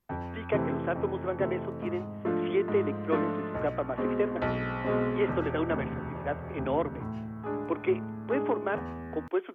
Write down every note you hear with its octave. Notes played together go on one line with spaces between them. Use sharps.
F2
C3 E3 A3 C4
F2
C3 E3 A3 C4
G#2
F3 A3 D4 F4
G#2
F3 A3 D4 F4
B1
B2 G#3 C4
B1
B2 G#3 C4
E1
D2 C3
E1
D2 C3
A2
G#3 D4 G#4
A2
G#3 D4 G#4
E2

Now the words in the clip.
implica que los átomos de manganeso tienen siete electrones en su capa más externa. Y esto le da una versatilidad enorme, porque puede formar compuestos